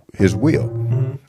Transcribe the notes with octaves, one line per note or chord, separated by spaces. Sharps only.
A2
A#2
C3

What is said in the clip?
his will. Mm-hmm.